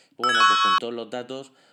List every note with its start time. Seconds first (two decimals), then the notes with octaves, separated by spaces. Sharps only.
0.24 E6
0.29 G#6
0.35 F#6
0.40 C#6